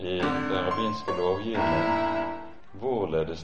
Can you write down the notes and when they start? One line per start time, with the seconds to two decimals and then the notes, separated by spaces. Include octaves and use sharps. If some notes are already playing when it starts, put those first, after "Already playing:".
0.20 G#1 D3
0.71 C6
1.08 C#5
1.54 G1 D#2 E4 A#5